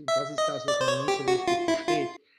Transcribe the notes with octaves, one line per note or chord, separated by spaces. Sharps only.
E5
D#5
D5
C5
C#5
G4
F#4
F4
E4
F4